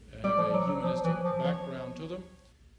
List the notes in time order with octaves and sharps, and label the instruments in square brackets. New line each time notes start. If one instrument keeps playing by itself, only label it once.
[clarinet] G3 [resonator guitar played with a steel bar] D5
[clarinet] F3
F#3
F#3
F3
E3
F3
[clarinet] F3 [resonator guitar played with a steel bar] C#5